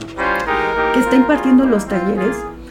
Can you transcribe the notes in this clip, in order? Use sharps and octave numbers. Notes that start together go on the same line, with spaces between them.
G3 C#4 F4 C5
G#3 D#4 G4 A#4
A#3 D#4 G4
C4 F4
G3 C#4 F4 G#4
G3 A#3 D#4 G4
C4 F4
A#3 F4 G#4